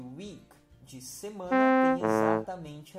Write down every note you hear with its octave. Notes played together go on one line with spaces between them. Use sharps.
C4
A2